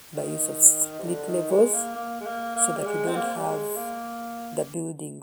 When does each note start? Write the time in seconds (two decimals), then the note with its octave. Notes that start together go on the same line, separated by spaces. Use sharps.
0.15 D#3
0.98 C3
1.05 D3
1.28 D#3
1.50 G#3
1.73 A#3
1.95 A#3
2.21 G#3
2.26 A#3
2.56 A#3
2.76 G3
2.85 G#3
3.08 C4
3.16 A#3
3.36 G3
3.46 G#3
3.76 A#3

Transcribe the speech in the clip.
by use of split levels so that we don't have the building